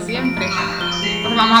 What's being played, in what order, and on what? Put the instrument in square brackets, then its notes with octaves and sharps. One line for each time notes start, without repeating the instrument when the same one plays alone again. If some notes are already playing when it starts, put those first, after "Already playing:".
Already playing: [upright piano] F3
[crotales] D7
[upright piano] G2
[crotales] D7
[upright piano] G2 [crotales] D#7
[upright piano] G2 [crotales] D#7
[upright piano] F3 [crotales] G7
[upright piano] G#3 [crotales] F7
[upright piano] G#2 [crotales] G7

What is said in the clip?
siempre. Claro, sí. Entonces vamos a